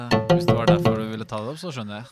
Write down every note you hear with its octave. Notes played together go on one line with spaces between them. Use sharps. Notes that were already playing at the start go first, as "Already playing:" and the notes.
A2 A5
F3
A2
F3
A2